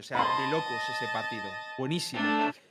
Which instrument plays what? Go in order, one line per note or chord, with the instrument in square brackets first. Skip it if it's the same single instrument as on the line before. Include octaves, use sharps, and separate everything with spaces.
[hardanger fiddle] D#5 A5 [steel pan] B5 C6
[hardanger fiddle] A3 D4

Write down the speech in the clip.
O sea, de locos ese partido. Buenísimo.